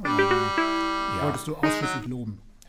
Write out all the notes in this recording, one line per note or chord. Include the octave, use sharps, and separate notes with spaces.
G3 D4
G4
F#4
E4
G#3 D#4
F#3